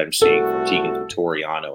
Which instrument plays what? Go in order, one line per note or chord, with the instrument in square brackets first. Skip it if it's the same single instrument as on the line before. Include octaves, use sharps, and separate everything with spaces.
[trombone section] C2 A3 F#4 [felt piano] A4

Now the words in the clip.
I'm seeing from Teagan Quitoriano,